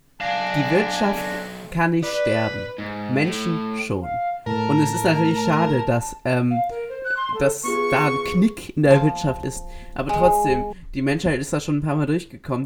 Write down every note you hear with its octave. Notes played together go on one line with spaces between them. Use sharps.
B1 D4 F5 G#5 A#6
B4 D5
G#2
A2
F5
A2 A#4 A5
F5
A#4
C5
F#6
C6
A4
B3 F4 G#4 C#6
F3
G#3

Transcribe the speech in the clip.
Die Wirtschaft kann nicht sterben. Menschen schon. Und es ist natürlich schade, dass, ähm, dass da ein Knick in der Wirtschaft ist. Aber trotzdem, die Menschheit ist da schon ein paar Mal durchgekommen.